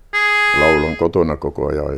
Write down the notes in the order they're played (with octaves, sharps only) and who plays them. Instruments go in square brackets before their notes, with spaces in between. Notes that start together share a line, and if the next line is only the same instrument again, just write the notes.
[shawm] G#4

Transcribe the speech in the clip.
laulan kotona koko ajan.